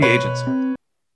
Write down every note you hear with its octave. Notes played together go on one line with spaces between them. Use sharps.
B2 B4 C#5
B2
C4